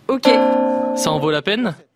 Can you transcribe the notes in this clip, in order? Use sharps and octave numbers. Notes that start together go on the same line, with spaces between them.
A#3 C4 D4 C5 D5 A5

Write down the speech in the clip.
Ok. Ça en vaut la peine?